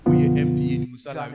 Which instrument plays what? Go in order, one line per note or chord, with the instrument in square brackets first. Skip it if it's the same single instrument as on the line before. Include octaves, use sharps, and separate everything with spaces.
[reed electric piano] F#2 B2 D3 F3 B3 F4